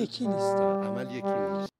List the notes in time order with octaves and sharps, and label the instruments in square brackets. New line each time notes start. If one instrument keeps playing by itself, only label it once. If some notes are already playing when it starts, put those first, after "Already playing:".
[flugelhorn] G3
G3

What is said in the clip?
یکی نیست. عمل یکی نیست.